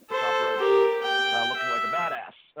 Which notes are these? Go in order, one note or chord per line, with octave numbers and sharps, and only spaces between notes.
A4 C5
G4 A#4
G5
E5